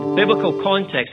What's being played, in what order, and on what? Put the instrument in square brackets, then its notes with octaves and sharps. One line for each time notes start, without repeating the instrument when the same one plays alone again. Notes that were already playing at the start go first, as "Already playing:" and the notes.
Already playing: [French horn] D3 [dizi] G4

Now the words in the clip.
the biblical context,